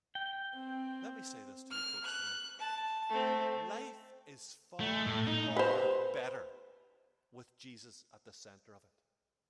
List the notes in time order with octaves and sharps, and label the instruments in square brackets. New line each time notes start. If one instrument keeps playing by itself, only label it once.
[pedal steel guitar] G5
[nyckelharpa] C4
[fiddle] F6
F#6
A5
A3 C4
[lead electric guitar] A3
A2
D#4
[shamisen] B4 C5